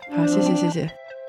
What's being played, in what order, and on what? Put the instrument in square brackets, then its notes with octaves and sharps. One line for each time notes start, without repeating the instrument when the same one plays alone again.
[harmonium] D4
F3 C4